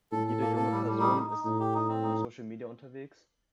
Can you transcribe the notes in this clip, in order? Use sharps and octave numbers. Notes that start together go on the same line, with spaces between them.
A2 A4
A4
A#3
A4
G3
G3
D#4
D#4
D#4
A2 D#4
G4
D#4
C4
D#4